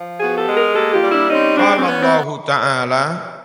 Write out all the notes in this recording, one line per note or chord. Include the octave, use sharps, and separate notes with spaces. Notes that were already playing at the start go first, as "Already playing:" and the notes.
Already playing: F3
B3 F#4 G#4
G4 A4
G#3
G#4 A#4
A#3 G4 A4
F4 G4
G3
D4 E4
C4 C#4 D#4
G#3 C4 D4
C4
B3 C#4
C4